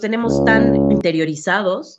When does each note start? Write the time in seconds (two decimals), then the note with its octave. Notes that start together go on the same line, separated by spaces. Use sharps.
0.25 C#2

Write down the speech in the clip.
tenemos tan interiorizados,